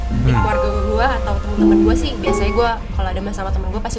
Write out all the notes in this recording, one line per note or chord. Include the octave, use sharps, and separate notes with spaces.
G#2 B2
G#5 A5 C6 F6
C5 D#6
G#3 E4
A2 G4 G#4 C#6 C#7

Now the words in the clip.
di Hmm. keluarga gue atau teman-teman gue sih biasanya gue kalau ada masalah sama temen gue pasti